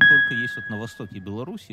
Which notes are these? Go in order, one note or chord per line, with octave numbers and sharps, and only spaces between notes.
G#6